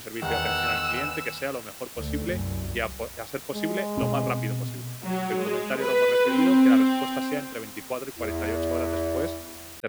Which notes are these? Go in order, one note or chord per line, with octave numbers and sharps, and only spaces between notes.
E2 D#3 F#5 E6
D2 A3
C2 F#2
G#3
B2 C4
F#3
G#3
B4
C4
E2 E4